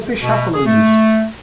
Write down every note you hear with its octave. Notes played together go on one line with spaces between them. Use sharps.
B2
G#4
A3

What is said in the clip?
fechar falando disso.